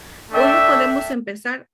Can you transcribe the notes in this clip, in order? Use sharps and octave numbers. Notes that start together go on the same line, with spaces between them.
A3 D4 A4 E5 G5